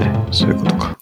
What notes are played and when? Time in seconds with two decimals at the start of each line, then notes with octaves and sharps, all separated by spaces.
0.01 F2 G#2 C3 G#3
0.14 A2
0.27 F2
0.40 F3 G#3 C4
0.65 E3 F#3 G#3 A3
0.77 A#1 E2